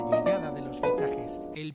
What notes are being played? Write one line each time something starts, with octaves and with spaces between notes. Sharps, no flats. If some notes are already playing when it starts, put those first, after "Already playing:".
Already playing: A#2 F#3 B3 D4
D#5
D5
F#2 F3 G#3 B4
G#4